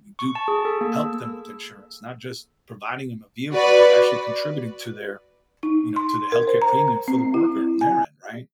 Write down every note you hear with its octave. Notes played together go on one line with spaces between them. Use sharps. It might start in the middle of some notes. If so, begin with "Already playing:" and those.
C#6
A5
G#4
A4
A#3
E6
F#4 B4 D5
D#4
C6
A#4
C5
A#5
C4
E4
G#5